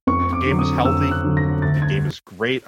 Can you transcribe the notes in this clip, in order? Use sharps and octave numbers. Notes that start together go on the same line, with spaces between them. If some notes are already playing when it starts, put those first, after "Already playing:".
F2 C#6
D6
D3
F#3
D#6
F2 E6
F#6
D3 F#3
A#6
D2 A6
G#6